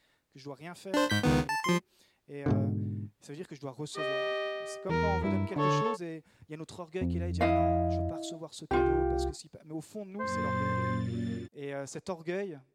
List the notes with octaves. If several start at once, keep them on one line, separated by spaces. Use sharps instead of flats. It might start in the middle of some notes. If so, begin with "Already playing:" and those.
D4 C5
G#2 G6 B6
C#2 D#3 B3
A5
F3 C6
G#2 B2 D3
G4 D#5
E2 A#4
G2 E4
D3 A4 C#5
F2
E4 D#5 F5
C2 F4 G4
F#2 A#2 C5 A6